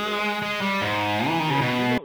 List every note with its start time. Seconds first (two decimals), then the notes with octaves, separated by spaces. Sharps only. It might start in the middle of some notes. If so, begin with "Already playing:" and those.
Already playing: G#3
0.42 G#3
0.62 G3
0.81 G#2
1.28 E3
1.39 D#3
1.50 C#3
1.61 B2